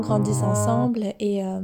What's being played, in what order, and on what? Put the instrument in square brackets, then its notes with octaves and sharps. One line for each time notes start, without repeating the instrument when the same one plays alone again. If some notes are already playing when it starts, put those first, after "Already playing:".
Already playing: [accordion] G#2
[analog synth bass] C3
C3
[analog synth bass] A#2 [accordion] G#3
[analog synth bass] G#2
A#2
C3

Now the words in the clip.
grandissent ensemble et